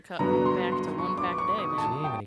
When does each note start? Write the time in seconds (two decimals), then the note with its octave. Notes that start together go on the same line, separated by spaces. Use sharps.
0.19 G2 D3 F#3 B3 A#5
0.45 C6
0.72 C6
0.98 C#6
1.18 D6
1.38 C#6
1.58 D#6
1.78 A5
2.04 G5